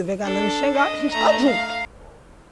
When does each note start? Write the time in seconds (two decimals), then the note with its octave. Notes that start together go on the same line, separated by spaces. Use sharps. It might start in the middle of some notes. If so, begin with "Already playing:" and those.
0.24 D4 A4
0.77 D#5
1.10 A3 A#5
1.46 F5